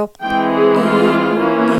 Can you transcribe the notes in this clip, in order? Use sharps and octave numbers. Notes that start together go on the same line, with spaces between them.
E3 G#3 C4 G5
G#4
F4
E3 A#3 C#4